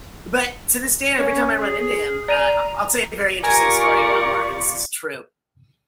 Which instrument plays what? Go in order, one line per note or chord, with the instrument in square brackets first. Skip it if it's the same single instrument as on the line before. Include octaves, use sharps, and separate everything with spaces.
[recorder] C#4 [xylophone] C#5
[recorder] G#4
[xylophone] D5 D#7 F7 [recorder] A#5
[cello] F4 G4 [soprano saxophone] A#4 [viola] D5 C#6 [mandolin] G#5 A#5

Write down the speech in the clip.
But to this day, every time I run into him, uh, I'll tell you a very interesting story about Mark, and this is true